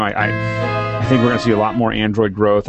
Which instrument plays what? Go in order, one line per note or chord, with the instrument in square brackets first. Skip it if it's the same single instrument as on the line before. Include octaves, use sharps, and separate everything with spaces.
[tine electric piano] A#1 A2 G#6 [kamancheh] C5 E5
[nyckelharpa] B3 G#4
[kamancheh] C#4 D#5 [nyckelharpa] F4
[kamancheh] E4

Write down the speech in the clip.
I, I I think we're going to see a lot more Android growth.